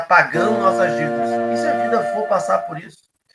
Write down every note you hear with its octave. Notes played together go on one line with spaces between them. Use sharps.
A#2 D5 F5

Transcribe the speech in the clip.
pagando nossas dívidas. E se a vida for passar por isso?